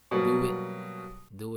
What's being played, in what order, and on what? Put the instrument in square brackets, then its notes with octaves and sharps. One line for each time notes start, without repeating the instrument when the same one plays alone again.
[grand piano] B2 F#3 G3 A#3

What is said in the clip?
do it. Do